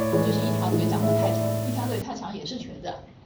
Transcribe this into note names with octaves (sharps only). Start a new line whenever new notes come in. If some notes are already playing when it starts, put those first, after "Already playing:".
Already playing: A2 C#5 D5
E3 G#3 C#5
A2
E3 G#3
A2 E5
D5